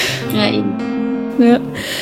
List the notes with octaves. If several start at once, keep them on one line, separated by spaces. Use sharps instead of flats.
C3
A#3
A2 C4
A3
A3
A#3 C4
A3
A3
C4
D3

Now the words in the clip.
Ja, eben. Ja.